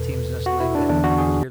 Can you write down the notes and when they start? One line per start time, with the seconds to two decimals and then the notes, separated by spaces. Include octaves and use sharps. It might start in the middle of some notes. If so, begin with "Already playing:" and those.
Already playing: E2 B2 A4 B4
0.46 F#4
0.60 E4
0.75 D4
0.89 E2 D3 D4
1.04 F#4
1.18 G#4